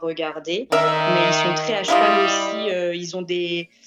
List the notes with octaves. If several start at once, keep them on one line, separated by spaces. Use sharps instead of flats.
D#3 A#4 E5
G3 E4 F4 D#5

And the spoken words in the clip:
regarder. Mais ils sont très à cheval aussi. euh, ils ont des,